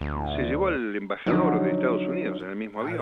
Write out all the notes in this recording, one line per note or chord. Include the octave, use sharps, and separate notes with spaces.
D2
D3 F3 F#3 D#4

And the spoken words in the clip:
Se llevó al embajador de Estados Unidos en el mismo avión.